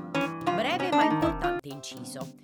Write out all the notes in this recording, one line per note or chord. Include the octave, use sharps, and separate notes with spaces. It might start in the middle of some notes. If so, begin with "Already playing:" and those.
Already playing: G2
E3 C#4
G2 F4
G#2 C#4
D4
D#4
D#3
E4
D#3 F4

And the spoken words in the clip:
Breve ma importante inciso.